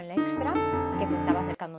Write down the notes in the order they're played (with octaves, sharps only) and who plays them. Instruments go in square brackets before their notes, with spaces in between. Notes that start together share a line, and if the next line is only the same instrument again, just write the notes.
[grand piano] D3 D#4
F1
D3 A4
F1
F2
D3
D3